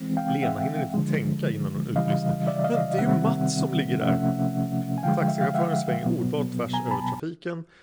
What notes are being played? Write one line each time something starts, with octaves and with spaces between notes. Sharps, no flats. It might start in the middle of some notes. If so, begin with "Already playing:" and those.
Already playing: E3 G#3 C4
F5 G5
E5 F#5
D3 F3 G#3
C#3 E3 G3 D#5 F5
D5 E5
D#5 F5
C3 D#3 G3 C4 E5 F#5
C3 F3 A3 C#4 E5 F#5
G#5
D3 F3 G#3 F5 G5
E5
F5
E5 F#5
B2 F#3 B3
G#5 A#5
A5 B5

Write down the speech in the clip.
Lena hinner inte tänka innan hon utbrister. Men det är ju Mats som ligger där! Taxichauffören svänger ordbart tvärs över trafiken